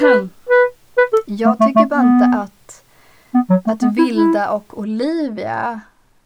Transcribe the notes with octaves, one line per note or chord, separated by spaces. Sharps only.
B4
B4
B4
A4
A3
A3
A3
B3
B3
F#3
A3
B3
E4
E4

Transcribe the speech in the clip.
Jag tycker bara inte att, att Vilda och Olivia